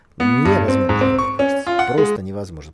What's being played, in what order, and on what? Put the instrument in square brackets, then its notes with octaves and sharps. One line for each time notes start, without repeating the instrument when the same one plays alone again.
[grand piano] B3
G2
C4
G#2
C4
C#6
C#4
F4
F#5
G#3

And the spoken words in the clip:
невозможно, мне кажется. Просто невозможно.